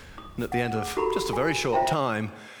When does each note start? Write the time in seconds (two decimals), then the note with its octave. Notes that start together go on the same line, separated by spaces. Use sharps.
0.18 D#6
0.52 F#5
0.76 G#4
0.97 F#4 G4 A4 A#4 A#5 B5
1.33 G#5
1.73 F4 C5 E5 G5 A#5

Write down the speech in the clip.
And at the end of just a very short time,